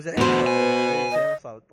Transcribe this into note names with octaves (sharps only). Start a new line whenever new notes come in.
E2 B2 D3 B3 C5
G#5
D#5